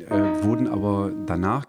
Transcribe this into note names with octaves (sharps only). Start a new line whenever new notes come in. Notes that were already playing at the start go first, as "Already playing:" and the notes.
D#4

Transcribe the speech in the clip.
äh, wurden aber danach